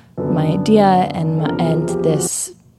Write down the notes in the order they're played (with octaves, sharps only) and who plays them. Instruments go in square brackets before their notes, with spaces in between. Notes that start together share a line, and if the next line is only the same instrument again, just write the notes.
[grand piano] F#2 D3 F#3 B3 A4
A4
E2 C3 F3 A#4
G#4
G4
F#4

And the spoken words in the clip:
my idea and my, and this